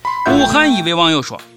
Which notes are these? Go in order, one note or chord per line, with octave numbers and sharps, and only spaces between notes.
B5 C6
A2 F4 E5 F#5 G6
A3 G5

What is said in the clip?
武汉一位网友说